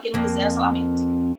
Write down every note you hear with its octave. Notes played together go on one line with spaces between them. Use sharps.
F2 A#3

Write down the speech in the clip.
Quem não quiser, eu só lamento.